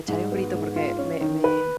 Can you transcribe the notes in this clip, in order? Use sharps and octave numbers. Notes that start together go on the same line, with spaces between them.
G#2
B3
G#2
F4
C#4
D#3
B4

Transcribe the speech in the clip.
echaré un grito porque me, me,